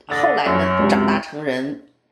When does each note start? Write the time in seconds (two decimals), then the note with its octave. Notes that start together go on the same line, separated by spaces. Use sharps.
0.10 D3 D#6 A6 A#6
0.46 F#2 C#5
0.79 C#2 C3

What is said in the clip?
后来呢，长大成人，